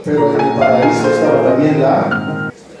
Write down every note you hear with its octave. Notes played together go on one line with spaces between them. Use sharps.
A#2 A#5
A#1 G#5
A#1
F5
A#1
A#2 G#5
A#1
C5
A#1
A#4
A#2
C4 D#5
D#3
C4
G#2
G#2 F6
D#3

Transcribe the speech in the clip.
Pero en el paraíso estaba también la